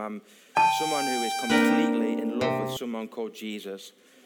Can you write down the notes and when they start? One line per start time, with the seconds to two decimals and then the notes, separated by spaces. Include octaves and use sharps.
0.57 G5 A5
1.50 A#3 C4 D4 A#4 B4
2.41 C3